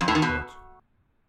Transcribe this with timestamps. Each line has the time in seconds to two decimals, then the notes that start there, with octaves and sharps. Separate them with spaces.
0.01 F2
0.08 A2
0.15 D#3
0.22 B2